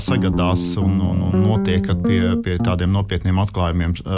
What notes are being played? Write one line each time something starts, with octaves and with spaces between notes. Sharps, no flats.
F#2
F2
G2
E1
F#3
G3
F2
A#3
A#2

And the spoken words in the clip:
sagadās. Un, un, un notiek, ka pie, pie tādiem nopietniem atklājumiem